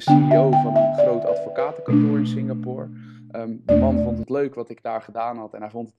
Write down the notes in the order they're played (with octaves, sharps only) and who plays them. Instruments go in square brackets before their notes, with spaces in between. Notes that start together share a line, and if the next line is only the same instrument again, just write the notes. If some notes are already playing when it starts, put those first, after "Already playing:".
[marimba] D3 B3 D4 G5
E5
G5
E5
D5
B4
B4
B2 A3 D4
E2 B2 A3 D4 D5